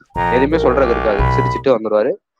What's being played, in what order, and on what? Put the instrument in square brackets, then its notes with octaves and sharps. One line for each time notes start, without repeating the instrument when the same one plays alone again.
[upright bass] A#1 [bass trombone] F2 [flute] A#5
[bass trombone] C2 [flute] A#4
[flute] D6
[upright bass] B1 [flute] B5